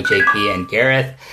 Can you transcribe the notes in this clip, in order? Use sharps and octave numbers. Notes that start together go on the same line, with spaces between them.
F#6
B6
G#6
D6